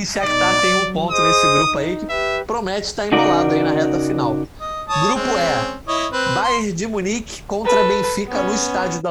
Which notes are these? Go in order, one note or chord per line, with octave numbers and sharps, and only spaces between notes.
B2 D#4 D5
F#3
G#4 C5 D#5 D#6
D#4
G4 B4 E5
C#3 D#4 F#4 A#4 D5
D#5
C#5 A5 D#6
G#3 C4 C#4
E4 C#5 D#5
C4 B4
C6
A4 B4
B3 C#4